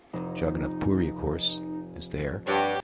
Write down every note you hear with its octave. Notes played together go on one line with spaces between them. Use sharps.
F1 D#4
G2 G4 C#5 F#5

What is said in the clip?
Jagannath Puri, of course, is there,